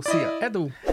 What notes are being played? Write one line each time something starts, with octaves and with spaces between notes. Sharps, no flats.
E4 D5 D#5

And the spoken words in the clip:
szia Edu!